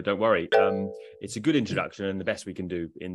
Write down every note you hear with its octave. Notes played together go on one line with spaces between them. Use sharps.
A4 B4 C#5 E5 G5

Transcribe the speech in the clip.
don't worry. Um, it's a good introduction and the best we can do in